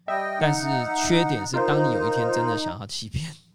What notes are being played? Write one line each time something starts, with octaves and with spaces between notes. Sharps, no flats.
G3 D#5 E5 G5
D#4 F#5
D#4 F4 A#4 C5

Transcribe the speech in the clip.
但是缺点是，当你有一天真的想要欺骗